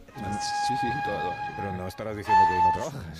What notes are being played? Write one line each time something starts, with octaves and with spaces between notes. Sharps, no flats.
G#5
A5